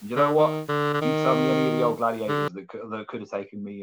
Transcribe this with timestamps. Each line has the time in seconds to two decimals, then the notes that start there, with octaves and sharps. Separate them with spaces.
0.16 D3
0.38 D#3
0.69 D3
0.94 D3
1.02 D#3
2.29 D3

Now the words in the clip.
And you know what? You tell me any of the old gladiators that could, that could have taken me